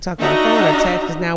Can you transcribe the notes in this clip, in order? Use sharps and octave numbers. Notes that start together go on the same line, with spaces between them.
D4 D#4 F#4 D#5 E5 A#5